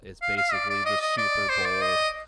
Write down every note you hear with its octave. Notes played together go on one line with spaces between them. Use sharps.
F5
F5
D5
D5
D#5
D#5
D5
C5
D5
D#5